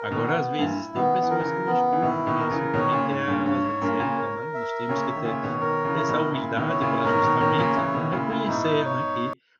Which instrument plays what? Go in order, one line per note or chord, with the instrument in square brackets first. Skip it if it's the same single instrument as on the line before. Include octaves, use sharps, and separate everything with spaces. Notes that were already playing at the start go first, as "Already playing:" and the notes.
Already playing: [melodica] A#4
[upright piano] B2 D#3
[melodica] B3
[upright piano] G2 A#2 [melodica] E4
[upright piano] B2 D#3 [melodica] B3
[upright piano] E3
[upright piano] D#3 [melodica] A#4
[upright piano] C#3 E3
[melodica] B3
[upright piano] E3
[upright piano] B2 D#3 [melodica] E4
[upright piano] B2 D#3
[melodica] A#4
[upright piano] C#3 E3
[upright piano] B2 D#3 [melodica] C#5
[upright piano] A#2 C#3
[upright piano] G#2 [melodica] C#5
[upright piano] G2 A#2
[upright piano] G2 [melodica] C#5
[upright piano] G#2
[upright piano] G2 A#2 [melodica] A#4
[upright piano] A#2 C#3
[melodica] A#4
E5
[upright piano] A#2 C#3 [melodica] C#5
[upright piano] D#3
[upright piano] A#2 C#3 [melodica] C#5
[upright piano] B2 D#3
[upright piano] B2 D#3 [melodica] A#4
[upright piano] C#3 E3
[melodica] E4
[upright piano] B2 D#3
[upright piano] A#2 C#3 [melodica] E4
[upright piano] B2 D#3
[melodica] C#5
[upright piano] A#2 C#3
[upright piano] G#2 B2 [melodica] A#4
[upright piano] B2 D#3
[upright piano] B2 D#3 [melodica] C#5
[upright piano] A#2 C#3
[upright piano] C#3 E3 [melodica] E4
[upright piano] B2 D#3
[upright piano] A#2 C#3 [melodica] E4
[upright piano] A#2 C#3
[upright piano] G#2 B2 [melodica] D#4
[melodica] C#5